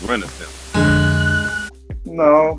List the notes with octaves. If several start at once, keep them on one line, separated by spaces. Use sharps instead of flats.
F2 D3 G#3 F#6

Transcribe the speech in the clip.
Renaissance. No,